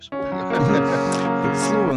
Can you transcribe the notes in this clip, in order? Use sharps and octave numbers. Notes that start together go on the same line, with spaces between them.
C#4
F#3
A#3
C#3
C#4
F#3
A#3
C#3
C#4